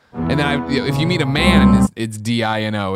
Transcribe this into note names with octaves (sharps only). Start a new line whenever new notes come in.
E2 B3
A#1 C#3
C#2 B2 F#3 G3 A3 C4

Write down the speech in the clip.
And then I, if you meet a man and it's, it's D I N O,